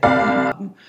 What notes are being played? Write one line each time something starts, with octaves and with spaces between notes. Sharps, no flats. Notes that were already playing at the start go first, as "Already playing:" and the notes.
C2 D5 F5